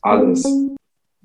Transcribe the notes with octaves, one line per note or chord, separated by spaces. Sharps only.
A#3
C4
C#4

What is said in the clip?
alles